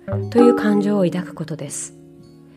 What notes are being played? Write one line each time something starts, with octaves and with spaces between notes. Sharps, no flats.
G#2 G3
D4 G4 A#4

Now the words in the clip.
という感情を抱くことです。